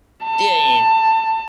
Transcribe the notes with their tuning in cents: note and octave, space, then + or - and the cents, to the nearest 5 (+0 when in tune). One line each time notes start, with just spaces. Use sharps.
A5 +20